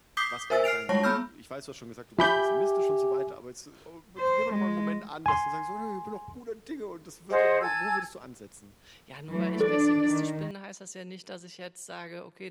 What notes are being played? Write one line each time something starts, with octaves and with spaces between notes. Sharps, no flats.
D6 D#6 G6 B6 C7 G7
A#4 C5 E5 G#5 E6 A6
F6 C7 D7 F7
G3 G#3 C#5 A5 C#6 A#6
B3 B5 E6 F6 G6
F3 G4 E5 G#5 B5 D6 G6
C5
G#3
G#5 C6
G#4 C5 D#5 F#5
G#5 A5 E6 G#6
E3 F#3 A3
D4 A4 D5
D#3